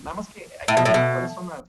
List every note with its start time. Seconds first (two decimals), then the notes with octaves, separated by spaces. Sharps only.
0.68 A2
0.77 B2
0.85 A2
0.94 B2